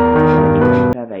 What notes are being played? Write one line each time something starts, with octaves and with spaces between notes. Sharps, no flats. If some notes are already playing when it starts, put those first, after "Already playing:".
Already playing: E2 A#4
D#3
G2
B2 B4